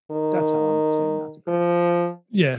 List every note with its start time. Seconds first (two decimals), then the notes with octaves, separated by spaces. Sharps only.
0.11 D#3
1.48 F3